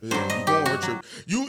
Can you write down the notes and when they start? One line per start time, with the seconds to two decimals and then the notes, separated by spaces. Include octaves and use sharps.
0.11 G2 F#3 C5
0.30 D#5
0.47 G4
0.66 F#4
0.82 F#3